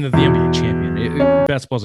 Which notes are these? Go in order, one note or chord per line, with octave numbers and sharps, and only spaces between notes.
E2 B2
C#4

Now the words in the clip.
the, the NBA champion. It, it, basketball's